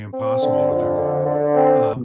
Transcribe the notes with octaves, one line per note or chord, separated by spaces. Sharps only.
C4
D3
F2
D3
D3
C4